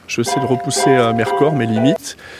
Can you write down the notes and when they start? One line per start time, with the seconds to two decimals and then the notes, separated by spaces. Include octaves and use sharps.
0.26 G4 C5 F5 B5
0.76 G4 C5 F5 B5
1.26 G4 C5 F5 B5
1.76 B4 E5 G5